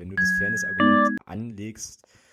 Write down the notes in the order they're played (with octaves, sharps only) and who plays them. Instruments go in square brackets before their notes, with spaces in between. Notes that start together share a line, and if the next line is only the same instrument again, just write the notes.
[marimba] F#3 [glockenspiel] G#6
[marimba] G#3 B3 D#4 [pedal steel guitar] D5